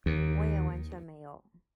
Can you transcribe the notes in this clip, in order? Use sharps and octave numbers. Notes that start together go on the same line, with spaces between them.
D#2